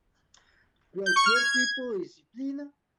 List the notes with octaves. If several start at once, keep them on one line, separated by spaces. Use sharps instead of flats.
G6
C#6
F6
G#6